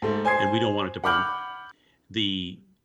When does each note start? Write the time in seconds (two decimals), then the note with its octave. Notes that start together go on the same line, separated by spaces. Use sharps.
0.02 G#2 A3
0.25 C5 G#5 D#6 G#6 C7
1.04 F#5 B5 D6 F6 G6 F#7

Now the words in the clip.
And we don't want it to burn. The,